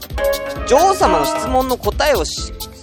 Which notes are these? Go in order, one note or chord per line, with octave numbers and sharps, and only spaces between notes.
G#3 C#5
C#3
D#5
C#3
D#4 E5
G#3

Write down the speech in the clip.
女王様の質問の答えをし、